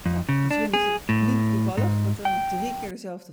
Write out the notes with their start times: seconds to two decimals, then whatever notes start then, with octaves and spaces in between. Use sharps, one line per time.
0.06 F2
0.29 C#3
0.51 D4
0.73 G#4
1.09 A2
1.77 G#2
2.25 G5